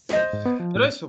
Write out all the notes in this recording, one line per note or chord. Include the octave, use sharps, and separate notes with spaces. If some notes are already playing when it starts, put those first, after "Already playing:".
C5 D#5
G#2
B3
F3
A2 F#6